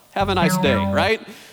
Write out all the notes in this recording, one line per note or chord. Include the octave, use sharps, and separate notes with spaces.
F#1
D#3 F3 F#3
F#2 G3